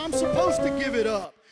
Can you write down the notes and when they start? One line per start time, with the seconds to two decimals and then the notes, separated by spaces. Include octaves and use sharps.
0.13 C4
0.24 D5
0.36 C5
0.47 E5
0.59 C#4